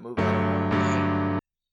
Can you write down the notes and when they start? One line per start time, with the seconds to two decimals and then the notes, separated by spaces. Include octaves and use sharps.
0.17 G2 D3 F#3 A3
0.71 G2 D3 F#3 A3